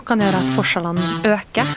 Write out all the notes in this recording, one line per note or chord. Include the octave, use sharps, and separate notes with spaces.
E3
D3
C3
E3
D3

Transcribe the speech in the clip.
kan gjøre at forskjellene øker.